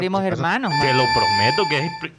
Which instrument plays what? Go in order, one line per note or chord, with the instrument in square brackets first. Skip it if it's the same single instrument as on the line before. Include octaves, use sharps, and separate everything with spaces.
[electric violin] A5 D7